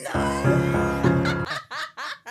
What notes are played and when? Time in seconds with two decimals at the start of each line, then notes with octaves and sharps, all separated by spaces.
0.14 C#2
0.44 C#3 F3
0.74 C#2
1.04 C#3 F3